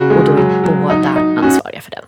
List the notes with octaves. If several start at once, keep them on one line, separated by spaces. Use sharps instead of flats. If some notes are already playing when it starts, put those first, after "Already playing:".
Already playing: C#3 F#4
G#3
F#3
F#3
D#4
D#4
C#4 F#4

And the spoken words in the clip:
Och då är båda ansvariga för den.